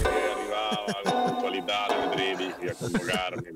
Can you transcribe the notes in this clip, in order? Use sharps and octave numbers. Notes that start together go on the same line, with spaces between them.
F#4 C5 D5
B3 C4 F#5
C#3 E5 F#5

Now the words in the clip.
che arrivava con puntualità alle ore 13 a convocarmi.